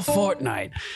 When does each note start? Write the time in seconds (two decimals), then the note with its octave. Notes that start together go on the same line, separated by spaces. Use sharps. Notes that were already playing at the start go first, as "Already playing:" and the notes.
0.08 D4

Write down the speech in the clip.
fortnight?